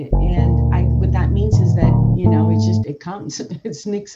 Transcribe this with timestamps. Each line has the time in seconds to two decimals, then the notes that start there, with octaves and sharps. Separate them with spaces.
0.12 F#1
0.37 D2 A#2
1.52 G#2 B2 E3
1.82 D#1 A#2 D3 F#3
2.24 G#2 A3